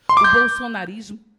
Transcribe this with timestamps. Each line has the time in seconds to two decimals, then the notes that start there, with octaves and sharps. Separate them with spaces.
0.09 C6
0.17 D6
0.24 G6